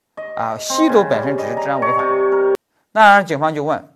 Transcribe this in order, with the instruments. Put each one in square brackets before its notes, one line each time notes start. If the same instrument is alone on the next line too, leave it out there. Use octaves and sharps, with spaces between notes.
[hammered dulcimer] D#5
C4
C#3
G3
D#5
A#5
C#5
C3
A#4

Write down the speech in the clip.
啊吸毒本身只是治安违法，那警方就问